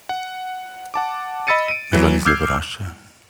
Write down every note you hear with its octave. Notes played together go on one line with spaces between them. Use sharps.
F#5
F#5 A5 D6
D#5 B5 E6 A6 C#7 D#7
D7 D#7
E3 F#3
D6 E6 F6 G6 G#6 C7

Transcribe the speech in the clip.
Wir lassen uns überraschen.